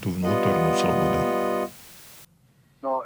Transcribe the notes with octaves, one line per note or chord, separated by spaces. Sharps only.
G3 B3 F4 D#5 F#5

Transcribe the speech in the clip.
tú vnútornú slobodu? No,